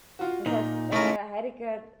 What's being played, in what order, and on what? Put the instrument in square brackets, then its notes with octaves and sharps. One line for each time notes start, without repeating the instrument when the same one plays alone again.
[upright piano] F4 F#4
[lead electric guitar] A#2 [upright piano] D#4
[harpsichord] C#3 A#4 [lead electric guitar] A3 E4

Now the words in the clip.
Das heißt, äh, Heidegger